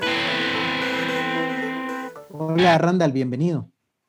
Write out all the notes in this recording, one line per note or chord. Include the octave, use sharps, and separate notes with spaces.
C4 B4
G3 C#4